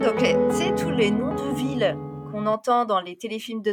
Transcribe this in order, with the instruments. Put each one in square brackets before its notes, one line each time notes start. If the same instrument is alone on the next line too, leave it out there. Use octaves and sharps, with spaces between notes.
[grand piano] G#3 A4 C#5
E2 G#4 B4
B3
C#3 G#4 B4
G#3
E2
B3
C#3
C#4 G#4
D3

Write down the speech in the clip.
Donc euh, tu sais tous les noms de villes qu'on entend dans les téléfilms de